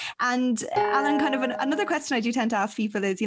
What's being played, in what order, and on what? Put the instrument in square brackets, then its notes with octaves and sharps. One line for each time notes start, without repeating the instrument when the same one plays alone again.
[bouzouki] G#3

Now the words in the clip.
And Alan, kind of an, another question I do tend to ask people is, you